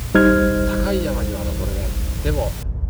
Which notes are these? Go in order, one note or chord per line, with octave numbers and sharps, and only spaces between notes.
G3 D#4 C5 F6 G#6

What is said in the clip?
高い山には登れない。でも